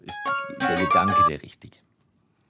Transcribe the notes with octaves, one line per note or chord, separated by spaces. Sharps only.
G#5
C#5 F6
C4 C#4 C#5 F#5
D#4 C#5 B5
F5 D6
D5 F#5 G#5